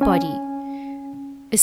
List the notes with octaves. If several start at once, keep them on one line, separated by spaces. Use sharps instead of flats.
C#4 G#5